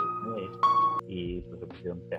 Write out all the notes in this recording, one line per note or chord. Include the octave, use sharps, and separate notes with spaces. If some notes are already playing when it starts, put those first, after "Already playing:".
Already playing: D#6
C#6